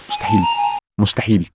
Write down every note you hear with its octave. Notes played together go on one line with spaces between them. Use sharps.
G#5
A5
A#5
G#5